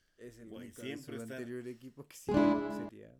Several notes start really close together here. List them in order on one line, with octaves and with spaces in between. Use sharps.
G#4 G#3 D4 E4